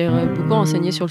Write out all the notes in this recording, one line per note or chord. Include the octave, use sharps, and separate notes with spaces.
B2
C4
G3
D#3